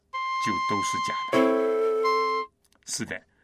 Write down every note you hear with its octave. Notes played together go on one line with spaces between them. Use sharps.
C6
C4 E4 A4 C#5
C6